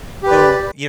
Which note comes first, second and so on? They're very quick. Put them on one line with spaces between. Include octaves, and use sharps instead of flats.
G4 B4 D5